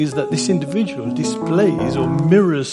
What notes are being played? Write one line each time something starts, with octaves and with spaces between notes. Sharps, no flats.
G#4
B2
C#4
C#4
C#4
B2
A3
E3
E3
G#1
E3